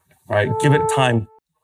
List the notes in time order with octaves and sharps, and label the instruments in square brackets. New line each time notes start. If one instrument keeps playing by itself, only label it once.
[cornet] A4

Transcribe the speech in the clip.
right? Give it time,